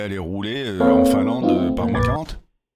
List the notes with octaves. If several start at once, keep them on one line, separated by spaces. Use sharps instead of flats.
A#3 C4 A4 B4 C#5 F5
F#3 B3 C4 D#4 F4 F#4
A3 C4 E4
A2 A#3
A#1 F#2 B4 D6 G#6 A6